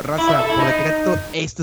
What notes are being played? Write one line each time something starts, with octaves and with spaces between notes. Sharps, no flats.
E4
E5
A4
E4
D#4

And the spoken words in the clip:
raza, por decreto, este